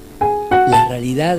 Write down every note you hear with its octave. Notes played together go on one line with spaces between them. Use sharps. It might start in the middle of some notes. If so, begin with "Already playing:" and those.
G#4 G#5
F#4 F#5
A5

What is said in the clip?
La realidad